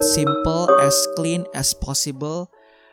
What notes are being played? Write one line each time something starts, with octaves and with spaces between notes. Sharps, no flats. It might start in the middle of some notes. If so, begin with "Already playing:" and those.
Already playing: D#4 A#4 C#5
E6
G4 C#5 D#6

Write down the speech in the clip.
simple as clean as possible